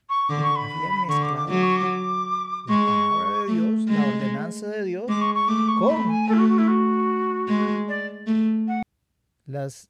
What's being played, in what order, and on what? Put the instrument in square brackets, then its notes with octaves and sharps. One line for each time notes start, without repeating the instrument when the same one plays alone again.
[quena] C#6
[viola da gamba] D3 [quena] D6
[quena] C#6
B5
[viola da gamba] D3 [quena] C#6
[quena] D6
D6
[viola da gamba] F#3 [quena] D6
[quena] C#6
D6
[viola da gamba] G#3 [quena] C#6
[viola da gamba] A3
G#3
[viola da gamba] G#3 [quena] D6
[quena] C#6
C#6
[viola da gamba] A3 [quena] D6
[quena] C#6
[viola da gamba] A3 [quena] B5
[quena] G#5
[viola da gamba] A3 [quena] A4
[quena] E4
F#4
F#4
E4
F#4
[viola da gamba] G#3
[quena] D5
[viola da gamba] A3
[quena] F#5